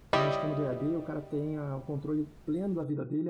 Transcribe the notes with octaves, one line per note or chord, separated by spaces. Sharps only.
G3 E4 G4 C#5 D#5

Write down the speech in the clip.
Então, no esquema do EAD, o cara tem a, o controle pleno da vida dele